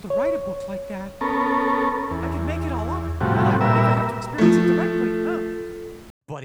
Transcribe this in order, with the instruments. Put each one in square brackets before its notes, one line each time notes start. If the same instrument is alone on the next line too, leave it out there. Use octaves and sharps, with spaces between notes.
[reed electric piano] C#5
[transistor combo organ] B3 C#4 A4 A#4
E2
A2 C3 F3 G3 F#4
A#2 G3 A#4 B4 E5 E6
[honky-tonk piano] F3 A3